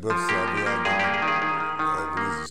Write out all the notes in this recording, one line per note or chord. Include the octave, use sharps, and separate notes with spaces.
F3
A#3 G4
F3
G4
A#3
G2 G#4
A#3 G4
G#4
D#3
G#4
D#3 G#4
D#3
D#3
D#3
A#3